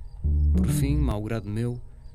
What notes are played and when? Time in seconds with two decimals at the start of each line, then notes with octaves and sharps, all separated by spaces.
0.24 D2
0.55 F#3
0.68 D3
0.82 B1